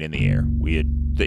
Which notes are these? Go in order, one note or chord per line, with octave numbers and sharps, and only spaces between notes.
F#1 C#2